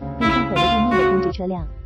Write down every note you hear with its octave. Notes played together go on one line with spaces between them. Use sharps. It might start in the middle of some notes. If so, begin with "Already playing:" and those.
Already playing: D2 C#3
C#3 E4
D2 F4
C#3 F#4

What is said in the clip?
并撞毁了地面的空置车辆。